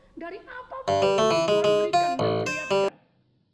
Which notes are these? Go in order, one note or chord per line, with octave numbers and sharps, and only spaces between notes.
G2
G3
A3
E3
G#3
G#3
F4
A1
C5
G3